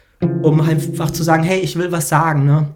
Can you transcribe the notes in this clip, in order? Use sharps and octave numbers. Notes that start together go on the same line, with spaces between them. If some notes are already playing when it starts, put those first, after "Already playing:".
C#3 E3 F3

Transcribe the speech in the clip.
um einfach zu sagen, hey, ich will was sagen, ne?